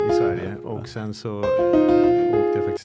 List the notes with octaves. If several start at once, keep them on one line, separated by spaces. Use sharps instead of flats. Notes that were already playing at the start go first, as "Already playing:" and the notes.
Already playing: G#4
F4
C5
F4
D#4
F4
F4
G#4